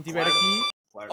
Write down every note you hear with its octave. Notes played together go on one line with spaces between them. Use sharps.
D6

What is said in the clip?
estiver claro. aqui, Claro.